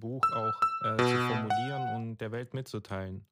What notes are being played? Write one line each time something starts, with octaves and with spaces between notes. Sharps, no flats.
E6
E6
B2
F#5